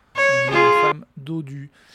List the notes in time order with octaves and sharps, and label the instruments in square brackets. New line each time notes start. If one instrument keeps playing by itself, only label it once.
[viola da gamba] C#5
F4 G#4